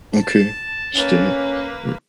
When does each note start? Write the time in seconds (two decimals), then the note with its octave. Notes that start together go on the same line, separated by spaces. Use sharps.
0.14 A5
0.95 A#3 C#4 B4